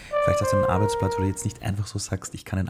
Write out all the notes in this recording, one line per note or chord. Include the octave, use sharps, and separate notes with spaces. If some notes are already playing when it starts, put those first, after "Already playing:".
D5
C5
A#4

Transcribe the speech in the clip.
vielleicht hast du einen Arbeitsplatz, wo du jetzt nicht einfach so sagst, ich kann den